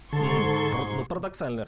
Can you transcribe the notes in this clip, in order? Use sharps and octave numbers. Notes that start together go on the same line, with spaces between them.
G#2 D3 A4 A5 C6 C#6 G#6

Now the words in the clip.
Mm. Ну, парадоксально.